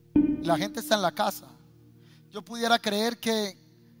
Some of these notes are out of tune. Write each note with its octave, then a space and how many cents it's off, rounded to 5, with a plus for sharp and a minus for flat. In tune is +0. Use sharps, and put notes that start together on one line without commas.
D4 +40